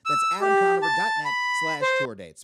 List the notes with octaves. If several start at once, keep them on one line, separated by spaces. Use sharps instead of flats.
E6
G4
A5
B5
C5